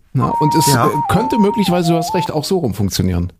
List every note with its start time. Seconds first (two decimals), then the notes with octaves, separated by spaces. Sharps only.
0.21 C6
0.29 A#5
0.80 C6
0.93 A#5
1.05 G5
1.19 A5
1.31 A#5
1.48 A#5
1.66 G5
1.82 F5
2.08 A5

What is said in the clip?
Ja, und es Ja. äh, könnte möglicherweise, du hast recht, auch so rum funktionieren.